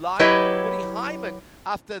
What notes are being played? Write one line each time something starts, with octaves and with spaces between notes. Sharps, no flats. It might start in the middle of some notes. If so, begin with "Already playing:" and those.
F#3 E4 G4 B4 C#5 D#5